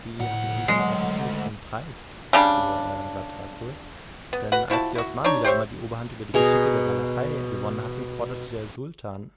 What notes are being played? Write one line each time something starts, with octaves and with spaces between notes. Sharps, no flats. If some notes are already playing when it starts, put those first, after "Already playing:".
D2 A2 F#5
F#3 G#3
C#3 G3 D4
B3
F#4 B4 F#5
F3 E4 F#4 A5
E4 F#4
D4 D#4 C#5
G4 C5 C#5 E5
B2 G#4 A#5 C#6